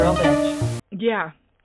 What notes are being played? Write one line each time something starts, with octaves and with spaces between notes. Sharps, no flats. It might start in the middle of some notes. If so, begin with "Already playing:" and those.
Already playing: D2 C#3 E3 D#4 D#5
D#5
D4 D5
A#2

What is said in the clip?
real bitch. yeah,